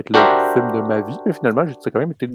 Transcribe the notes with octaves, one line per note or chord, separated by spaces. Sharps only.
D4 F#4 G4 A#4 C5 E5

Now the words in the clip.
être le film de ma vie, mais finalement, c'est quand même été une